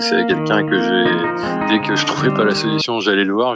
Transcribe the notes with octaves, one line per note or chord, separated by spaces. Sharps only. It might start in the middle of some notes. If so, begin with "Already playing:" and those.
Already playing: A#3
D#3
A#3
F3 D#4
D#4
G#3 C4
D#4
D3
G3 C4
D#3